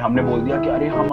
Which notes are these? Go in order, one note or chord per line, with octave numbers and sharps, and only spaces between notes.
E2 D#3 G#3 B3
E4
B2 G#3 D#4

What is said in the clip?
हमने बोल दिया कि अरे हम